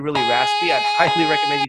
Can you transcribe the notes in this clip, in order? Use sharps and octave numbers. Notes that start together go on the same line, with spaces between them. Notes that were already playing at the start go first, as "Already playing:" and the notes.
G#4
G#4